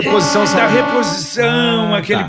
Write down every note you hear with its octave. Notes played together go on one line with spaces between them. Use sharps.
C#4 D4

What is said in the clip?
Reposição salarial. Da reposição, ah, aquele tá.